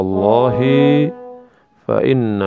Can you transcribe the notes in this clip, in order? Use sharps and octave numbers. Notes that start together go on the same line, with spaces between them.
G#3
B3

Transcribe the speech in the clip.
الله فإن